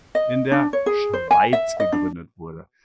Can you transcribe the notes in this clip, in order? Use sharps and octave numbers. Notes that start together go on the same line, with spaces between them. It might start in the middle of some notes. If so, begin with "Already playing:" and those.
D#5
D4
C#5
G#4
C5
G#5
E5
D#5
D4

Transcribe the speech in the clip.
in der Schweiz gegründet wurde.